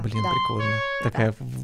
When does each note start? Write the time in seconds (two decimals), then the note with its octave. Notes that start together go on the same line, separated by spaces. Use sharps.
0.15 C6
0.60 C#5